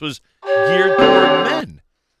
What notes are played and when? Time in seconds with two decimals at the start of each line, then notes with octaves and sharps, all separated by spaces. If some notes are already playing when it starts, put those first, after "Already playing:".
0.47 G4 C#5
0.98 D3 C4